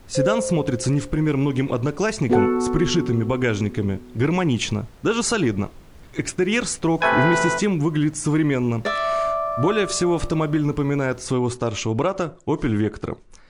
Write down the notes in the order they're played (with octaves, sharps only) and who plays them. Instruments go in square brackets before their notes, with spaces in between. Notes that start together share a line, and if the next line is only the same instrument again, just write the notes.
[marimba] C5
[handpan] B3 F#4 A4 F#5
[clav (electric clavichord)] C3 A3 G#5 [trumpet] B4
[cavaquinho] D5 E5